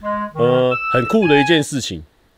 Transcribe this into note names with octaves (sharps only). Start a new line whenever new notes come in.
G#3
D#3
E6
G#5